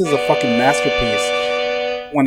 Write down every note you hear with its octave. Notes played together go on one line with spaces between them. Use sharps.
B3 D5